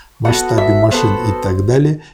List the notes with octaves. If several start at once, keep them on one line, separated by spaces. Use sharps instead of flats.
B3 F#4 A4 F#5
E5
B3 F#4 A4 C5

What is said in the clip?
масштабе машин и так далее